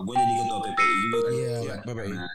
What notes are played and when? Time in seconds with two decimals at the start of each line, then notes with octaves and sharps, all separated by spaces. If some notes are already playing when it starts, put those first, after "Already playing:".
0.15 G5
0.77 E6 A#6 C7 C#7 D#7
1.13 A#4